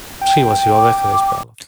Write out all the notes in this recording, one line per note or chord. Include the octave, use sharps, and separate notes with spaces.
G5
D6